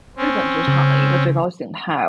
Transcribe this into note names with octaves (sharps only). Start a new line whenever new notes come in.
C4 C#4
C#3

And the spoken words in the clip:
日本职场的一个最高形态。